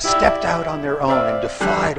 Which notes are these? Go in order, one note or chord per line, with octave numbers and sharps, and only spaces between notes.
E4 G4 D5 E5
C4 D5 E5 F5
D3 G3 F#6